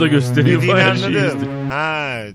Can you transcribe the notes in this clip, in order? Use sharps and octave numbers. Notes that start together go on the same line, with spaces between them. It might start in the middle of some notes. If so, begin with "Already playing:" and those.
Already playing: B2
C#3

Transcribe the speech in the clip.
da gösteriyor. Dediğini Her şeyi anladım. gösteriyor. Ha,